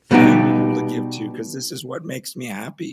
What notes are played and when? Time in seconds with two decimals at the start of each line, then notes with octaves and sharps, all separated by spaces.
0.11 B2 G3 B3 D#4 G4